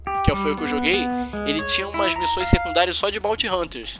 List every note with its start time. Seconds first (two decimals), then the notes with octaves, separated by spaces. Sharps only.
0.07 G4
0.33 G3
0.58 B3
0.94 B3
1.33 G#3
1.59 C#5
1.94 E4
2.16 A#5
2.41 F5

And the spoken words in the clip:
que foi o que eu joguei, ele tinha umas missões secundárias só de Bounty Hunters.